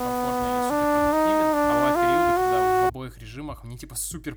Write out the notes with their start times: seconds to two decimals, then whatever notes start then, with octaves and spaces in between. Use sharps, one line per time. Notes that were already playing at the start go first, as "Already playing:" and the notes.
Already playing: B3
0.70 D4
1.13 D#4
1.53 D4
1.96 F4
2.37 F#4